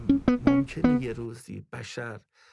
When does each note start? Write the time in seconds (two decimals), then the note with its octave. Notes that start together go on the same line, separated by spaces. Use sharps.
0.09 C#4
0.28 B3
0.47 C#4
0.84 B3